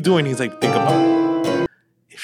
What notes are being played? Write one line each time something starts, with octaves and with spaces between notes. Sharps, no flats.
D#4
C#3 G4 A4 G5
D#3 C4 E4 B4
D#3 F3 C#4 B4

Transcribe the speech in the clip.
doing? He's like, think about it. If